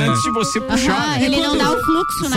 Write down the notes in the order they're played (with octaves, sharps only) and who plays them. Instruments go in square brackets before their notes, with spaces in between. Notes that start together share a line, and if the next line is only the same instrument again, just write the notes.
[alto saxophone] E4 [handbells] C#6 D#6
[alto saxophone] D#4
C#4
C4
D4
C#4
C4
[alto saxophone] B3 [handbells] E6
[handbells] F6
D6 E6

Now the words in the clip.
antes de você puxar. Né? ele não dá o fluxo, né?